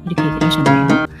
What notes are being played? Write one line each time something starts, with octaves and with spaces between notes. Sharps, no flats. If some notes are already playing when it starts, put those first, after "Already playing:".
D#3
D#3
C#3
D#3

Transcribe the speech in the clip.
이렇게 얘기를 하셨네요.